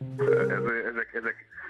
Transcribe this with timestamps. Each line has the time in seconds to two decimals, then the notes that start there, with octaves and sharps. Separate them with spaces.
0.01 C3
0.19 C3 G#4
0.28 A#4
0.41 G3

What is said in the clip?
Ez, ezek, ezek